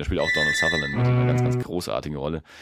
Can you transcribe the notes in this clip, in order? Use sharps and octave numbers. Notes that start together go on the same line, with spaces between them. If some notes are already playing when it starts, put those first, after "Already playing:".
A6 B6
B2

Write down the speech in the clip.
Da spielt auch Donald Sutherland mit in einer ganz, ganz großartigen Rolle,